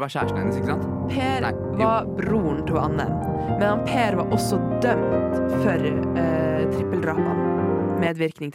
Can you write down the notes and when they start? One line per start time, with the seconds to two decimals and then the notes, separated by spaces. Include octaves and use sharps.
0.21 G1 A#4
0.42 G3
0.62 F2
0.82 C3
1.03 G1
1.23 G3
1.43 F2 C5
1.64 C3
1.85 F1
2.05 G3
2.26 D#2
2.46 D#3
2.67 F1
2.87 G3
3.07 D#2 F5
3.22 G5
3.28 D#3
3.35 G5
3.48 A#1 F5
3.62 D#5
3.69 C4
3.75 D#5
3.90 A#2 F5
4.10 G3
4.30 A#1 F5
4.50 C4
4.71 A#2 D#5
4.82 G4
4.91 G3 A#4
5.02 C5
5.12 F2 D#5
5.32 C4 C5
5.53 C3 C5
5.74 G3
5.95 F2
6.15 C4
6.35 C3
6.56 G3
6.75 G2
6.96 G2
7.17 F3 G4
7.31 G4
7.37 C4
7.44 F4
7.58 G2 G4
7.69 A#4
7.78 G2 G4
7.89 F4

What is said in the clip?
var kjæresten hennes, ikke sant? Per Nei, var broren til Anne, men han Per var også dømt for eh, trippeldrapene. Medvirkning